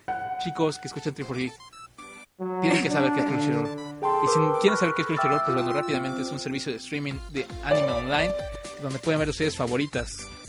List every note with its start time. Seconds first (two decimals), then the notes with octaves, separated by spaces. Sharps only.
0.08 F#5
2.39 F#3
2.89 D4
3.28 D3
4.02 G#4 G5 A5 C6
4.27 A#4 B4 D6 E6
4.68 B5 C#6 F6 F#6 A#6
5.17 E5 G5 D6 E6 F6 A6
5.49 F4
5.94 C4
7.71 D5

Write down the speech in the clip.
Chicos que escuchan Triple Geek, tienen que saber qué es Crunchyroll. Y si quieren saber qué es Crunchyroll, pues bueno, rápidamente es un servicio de streaming de anime online, donde pueden ver sus favoritas.